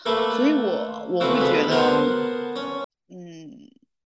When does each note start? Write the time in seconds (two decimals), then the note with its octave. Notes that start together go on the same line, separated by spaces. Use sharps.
0.06 A3 A#3 A4 B4
1.20 E3 F3 A3 C4 F#4 B4
1.39 D2 B2 G#3 A4 B5
1.70 B3 A#4 C5 F#5 G#5 A5
2.56 C#4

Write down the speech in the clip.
所以我我会觉得，嗯，